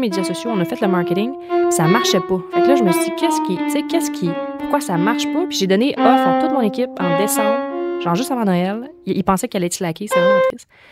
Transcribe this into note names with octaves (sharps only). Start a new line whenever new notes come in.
E4
E4
F4
F4
F#4
F4
E4
D#4
D4
D4
C#4
D4
D4
C4
C#4
C#4
F4
C5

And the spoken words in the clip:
médias sociaux, on a fait le marketing, puis ça marchait pas. Fait que là, je me suis dit, qu'est-ce qui, tu sais, qu'est-ce qui, pourquoi ça marche pas? Puis j'ai donné off à toute mon équipe en décembre, genre juste avant Noël. Ils, ils pensaient qu'elle allait être slackée, c'est vraiment triste.